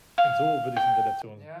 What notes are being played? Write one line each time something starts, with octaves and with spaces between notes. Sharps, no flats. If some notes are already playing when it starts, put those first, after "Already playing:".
F5
G5